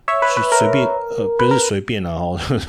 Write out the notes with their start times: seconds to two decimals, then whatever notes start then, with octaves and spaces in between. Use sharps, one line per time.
0.08 C#5 E5
0.22 B4
0.37 B4
0.52 A#4
1.39 B4
1.51 A#4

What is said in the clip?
去随便呃，不是随便了哦，